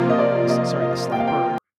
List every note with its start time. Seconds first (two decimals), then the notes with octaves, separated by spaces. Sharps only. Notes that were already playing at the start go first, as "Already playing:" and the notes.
Already playing: C3 F3 A#3 F4
0.10 D#5
0.19 D5
0.50 D#5
0.80 D#5
1.12 G5
1.20 F5
1.27 G5